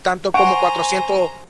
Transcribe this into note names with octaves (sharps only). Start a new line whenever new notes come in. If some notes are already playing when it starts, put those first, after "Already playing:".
C5 F#5 G#5 A#5 C#6 D7